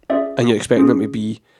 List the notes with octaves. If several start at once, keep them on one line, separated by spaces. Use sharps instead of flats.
C#4 F4 G#4 D5 E5
C#4 F4 G#4